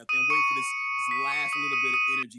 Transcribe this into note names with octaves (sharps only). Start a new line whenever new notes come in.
D#6 D#7
C#6 C#7
B6
C#6 C#7
D#6 D#7
D#6 D#7
D#6 D#7